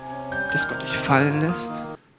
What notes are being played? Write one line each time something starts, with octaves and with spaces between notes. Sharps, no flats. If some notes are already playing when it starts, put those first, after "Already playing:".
Already playing: C3 G#5
C#4
G3 G6
D#3 G6
F6
C3
D#3 F6
G#2
F6
F4
A#3 D#6
D#3